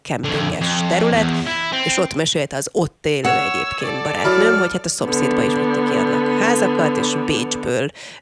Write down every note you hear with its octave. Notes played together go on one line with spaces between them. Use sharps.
F2 D3
F2
E2
E4
C4
C#5 F#5 E6
A4 D5
F#2 F#3 E4 F6
D3 B3